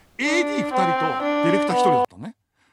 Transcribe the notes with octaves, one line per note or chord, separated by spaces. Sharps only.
D4
C4
D4
B3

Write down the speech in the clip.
AD2 人とディレクター1人だったのね。